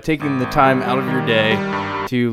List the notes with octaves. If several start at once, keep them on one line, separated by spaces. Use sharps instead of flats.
G#1
G#1
G3
G3
D#3
G3
G3
G2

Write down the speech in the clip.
taking the time out of your day to